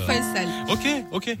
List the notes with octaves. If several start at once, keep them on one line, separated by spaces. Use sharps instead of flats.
A3 F4 F5 F#5 C6 A6